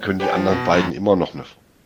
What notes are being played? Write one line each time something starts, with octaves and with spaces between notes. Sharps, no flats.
G4 B4 C#5 G5 G#5
F3
B2
F#2 F#3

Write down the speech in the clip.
können die anderen beiden immer noch eine.